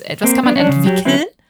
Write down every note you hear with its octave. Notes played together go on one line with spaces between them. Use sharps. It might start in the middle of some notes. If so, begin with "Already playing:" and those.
A#3 C4
B3 D4
C#4 D4
C#3
F#3 G4
D3 F#3 B3 C4 E4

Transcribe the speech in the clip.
Etwas kann man entwickeln,